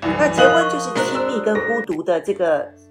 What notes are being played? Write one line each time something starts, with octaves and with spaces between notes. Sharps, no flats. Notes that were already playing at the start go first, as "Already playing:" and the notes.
C2 F#2 E3
F3 F4 A#4 D#5 F5 F#6 F#7
C#6
G#3 D4 F#4 A#4 C5
E6
E4 G#4 A4 A#6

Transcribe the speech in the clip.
那结婚就是亲密跟孤独的这个